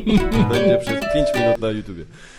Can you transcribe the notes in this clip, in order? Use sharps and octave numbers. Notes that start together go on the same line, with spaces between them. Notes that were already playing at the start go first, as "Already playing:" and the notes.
E4 F#4
G#2 B2 B4
G4 C#5 D5
C#4 C#5
D5 E5
D4 G4 B4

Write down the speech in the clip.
Będzie przez 5 minut na YouTubie.